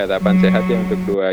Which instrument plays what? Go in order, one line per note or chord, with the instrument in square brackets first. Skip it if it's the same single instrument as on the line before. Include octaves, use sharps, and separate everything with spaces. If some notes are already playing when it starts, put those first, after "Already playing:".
[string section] F#3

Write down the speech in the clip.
harapan sehat ya untuk dua